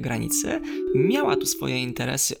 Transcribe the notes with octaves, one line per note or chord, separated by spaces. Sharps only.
D4
E4
F#4
G4
F#4
F#4
E4